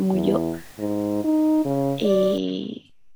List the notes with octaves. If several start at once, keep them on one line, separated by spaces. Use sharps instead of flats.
E2
G#2
D#4
C#3
D5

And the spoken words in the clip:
muy yo. Y